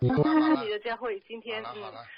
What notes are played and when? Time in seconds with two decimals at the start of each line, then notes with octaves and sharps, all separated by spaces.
0.02 B2
0.10 C4
0.17 D3
0.25 D#4